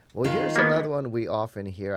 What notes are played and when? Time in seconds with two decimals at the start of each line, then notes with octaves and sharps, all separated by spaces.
0.24 D#3 G#3 F4 B4
0.56 A#3 B3